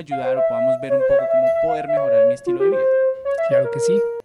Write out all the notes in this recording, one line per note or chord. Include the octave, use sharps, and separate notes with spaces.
F5
C5
E5
C#5
C5
C#5
E5
E5
E5
E5
F5
E5
C#5
F4
G4
C5
C#5
E5
C#5
A#4